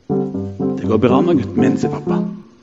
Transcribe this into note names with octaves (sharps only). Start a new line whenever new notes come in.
D3 G3 C4
G2
D3 G3 C4
G2
D3 G3 C4
G2
D3 G3 C4
D3
F3 G#3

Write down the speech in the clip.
Det går bra med gutten min, sier pappa.